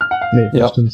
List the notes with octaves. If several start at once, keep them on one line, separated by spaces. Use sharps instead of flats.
F6
F#5
F5